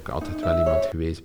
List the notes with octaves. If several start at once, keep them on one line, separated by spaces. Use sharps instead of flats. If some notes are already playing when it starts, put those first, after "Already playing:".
D#4
E5
C#5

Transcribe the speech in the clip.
ik altijd wel iemand geweest